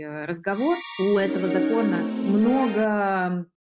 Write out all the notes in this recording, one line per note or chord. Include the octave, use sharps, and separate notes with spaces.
A#5 C#6 D6 B6
C#4 D#4 F#4 A#4 C#5
A3 C4
A4 A#4 D#5 F5 G5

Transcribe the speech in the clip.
э, разговор. У этого закона много